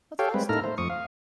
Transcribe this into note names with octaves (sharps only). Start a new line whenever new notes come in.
G4 A4 C#5 F5 G5
G3 G#3 C4 B4
A2 A#3 D#4 A4 A#5 F6
A3 C5
F2 C#6 D#6
F5